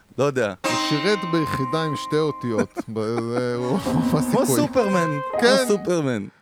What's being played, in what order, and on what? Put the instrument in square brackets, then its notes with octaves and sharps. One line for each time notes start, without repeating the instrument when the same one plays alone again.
[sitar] C4 D#4
[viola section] C#4
[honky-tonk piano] D#2 C4 [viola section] B3
[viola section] C5
[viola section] G#4 [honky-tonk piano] D#5 F#5